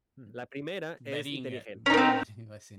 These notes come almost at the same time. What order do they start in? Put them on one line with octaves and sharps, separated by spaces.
C#4 D#4 A#3 C4